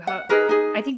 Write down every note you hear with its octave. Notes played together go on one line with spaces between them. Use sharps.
F#5
D#4 G#4 A#4 B4
D#4 G#4